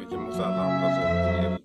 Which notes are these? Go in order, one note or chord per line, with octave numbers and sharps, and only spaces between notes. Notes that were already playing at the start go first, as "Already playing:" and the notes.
Already playing: A#3
F#4
E5
F#3
C#3
B3
F2
F#3